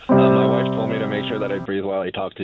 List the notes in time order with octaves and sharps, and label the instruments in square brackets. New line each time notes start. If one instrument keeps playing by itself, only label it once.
[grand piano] C3 G3 C4